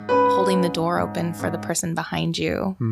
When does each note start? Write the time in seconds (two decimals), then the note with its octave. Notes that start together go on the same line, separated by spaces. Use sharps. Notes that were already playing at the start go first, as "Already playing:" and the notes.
Already playing: G#2
0.09 C#4 B4
0.53 C#4
0.96 G#2
1.40 G#2